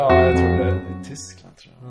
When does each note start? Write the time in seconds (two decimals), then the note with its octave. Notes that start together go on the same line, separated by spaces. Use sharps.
0.10 F2 F#4
0.33 F2
0.57 F#2